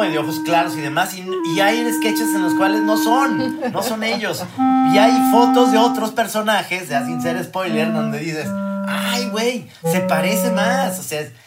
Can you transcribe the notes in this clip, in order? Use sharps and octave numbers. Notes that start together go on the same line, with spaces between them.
D#4
E4
D#4
F#4
E4
D#4
C4
B3
A3
G3
E3
F#3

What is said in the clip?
De ojos claros y demás. Y, y hay sketches en los cuales no son, no son ellos. Y hay fotos de otros personajes, ya sin ser spoiler, donde dices, ay, güey, se parece más. O sea,